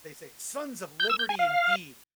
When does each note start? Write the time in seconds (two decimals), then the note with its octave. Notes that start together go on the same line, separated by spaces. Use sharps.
1.00 G6
1.10 E6
1.19 G6
1.29 G#5
1.39 F5